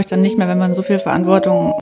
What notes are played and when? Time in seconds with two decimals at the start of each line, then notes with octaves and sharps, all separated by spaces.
0.10 A4
0.27 A#3
0.43 D#5
0.56 B4
0.68 C5
0.82 C#5
0.96 E5
1.10 E4
1.24 F5
1.38 D5
1.50 G#5
1.62 D#5